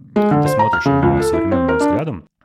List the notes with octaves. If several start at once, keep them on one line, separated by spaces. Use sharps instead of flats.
G#3
D3
C5
A#5
F6
C#3
C#2
A4
E4
C4
A#4
D4